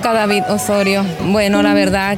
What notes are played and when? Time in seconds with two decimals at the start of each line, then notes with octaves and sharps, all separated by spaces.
0.04 D#6
0.31 F#5
1.55 D4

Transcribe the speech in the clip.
Cadavid Osorio. Bueno, la verdad